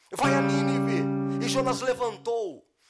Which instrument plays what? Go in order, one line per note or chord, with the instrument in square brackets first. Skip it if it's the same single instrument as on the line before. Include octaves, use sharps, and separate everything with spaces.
[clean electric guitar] C#3 G3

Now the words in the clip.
vai a Nínive. E Jonas levantou